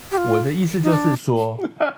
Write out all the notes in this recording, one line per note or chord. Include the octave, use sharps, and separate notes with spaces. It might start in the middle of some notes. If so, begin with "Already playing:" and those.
G4
F4
D#4
D4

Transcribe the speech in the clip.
我的意思就是说，